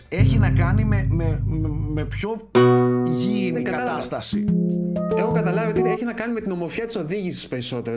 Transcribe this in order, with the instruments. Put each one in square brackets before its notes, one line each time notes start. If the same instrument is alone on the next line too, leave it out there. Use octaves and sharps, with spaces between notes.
[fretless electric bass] G#1 G2 C3
[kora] B2 B3 F#4
[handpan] G#3
F3
D#5
A4
E3
F#4